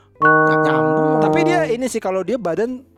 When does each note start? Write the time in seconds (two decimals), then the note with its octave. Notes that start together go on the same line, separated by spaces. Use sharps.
0.22 D#3 C#6 F#6